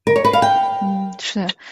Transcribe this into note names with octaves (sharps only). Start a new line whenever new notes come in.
A#4
C#5
B4
F5
G5